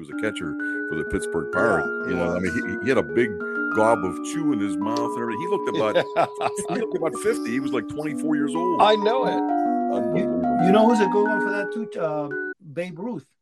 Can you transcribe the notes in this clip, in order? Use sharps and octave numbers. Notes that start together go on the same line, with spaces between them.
D4 F6
D4
D4
G#4 F#6
G#4
G#4
A#3
G#4
F4
F4 F6
G#4
A#3
A#3
A#3
A#3
A#3 F#6
F4
A#3
A#3
G#4
G#4
A#3 F6
D4 F6
A#3 D#6
D4 D6
F#4
D4
D4
D4
D4
A#3 B5
G#4
D6
A#3
A#3 B5
G#4
D4
G#4
G#4
G#4
G#4
G#4
G#4
F#4
D4
F#4
F#4 D6
D4
D4
D4
D4
D4
B3
B3
G#4
G#4 B5
D4
G#4
G#4 A#5
D4
F#5
D4
F4 F5
B3
F4
F4 D#5
B3
B3
B3 F5
D4 F#5
D4 G#5
B3 A#5
G#5
B3 A#5
G#5
D4 F#6
G#4
G#4
G#4
G#4
G#4
D4
F#4 F#6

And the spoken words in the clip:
was a catcher for the Pittsburgh Pirates. Yeah, you know, was. I mean, he, he, had a big gob of chew in his mouth and everything. He looked about he looked about 50. He was like 24 years old. I know it. Unbelievable. You, you know who's a good one for that too? Uh, Babe Ruth.